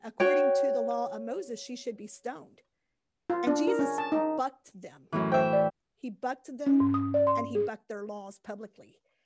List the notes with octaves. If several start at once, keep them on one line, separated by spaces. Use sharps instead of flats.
F#4 C#5 G5
F4
D4
A#4
C#4
A5
D#4
F#2 A2 E3
C5 E5 G5
D5
C#4
G#2
D#6
D5
C6
G#4